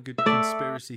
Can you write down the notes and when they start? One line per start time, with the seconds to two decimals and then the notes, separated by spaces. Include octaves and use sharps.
0.18 E5
0.26 A3 D5